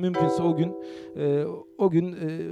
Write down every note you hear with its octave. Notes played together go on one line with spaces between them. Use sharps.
E4 G4 B4 C#5 F#5 B5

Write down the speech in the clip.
Mümkünse o gün e, o gün e,